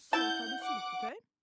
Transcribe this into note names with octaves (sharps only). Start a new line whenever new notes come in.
E4 F#5 A5 G6
F#5 D6